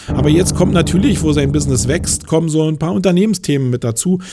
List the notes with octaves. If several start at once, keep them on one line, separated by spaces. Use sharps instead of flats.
E1 D2 G2 D3